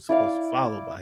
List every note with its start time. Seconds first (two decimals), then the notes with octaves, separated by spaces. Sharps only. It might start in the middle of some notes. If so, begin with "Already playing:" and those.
0.09 E4 D5 F5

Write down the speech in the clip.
supposed to follow by